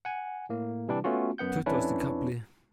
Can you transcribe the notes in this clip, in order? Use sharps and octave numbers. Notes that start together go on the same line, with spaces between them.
F#5 G#5
A2 A#3
C3 E3 G3 D4 G4
A3 B3 C#4 F4 F#4
F#2 B3 F#5 G6
F2 C#4 D4 E4 B4 C#5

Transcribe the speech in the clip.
20. kapli